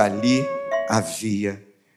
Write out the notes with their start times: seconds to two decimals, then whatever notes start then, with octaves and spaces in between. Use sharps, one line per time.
0.12 C#5
0.71 E5 F5 C6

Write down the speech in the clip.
ali havia